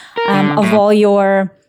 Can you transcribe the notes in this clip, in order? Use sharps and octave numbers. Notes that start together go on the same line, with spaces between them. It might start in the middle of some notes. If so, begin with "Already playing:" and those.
A#4
D3
A2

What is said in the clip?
um, of all your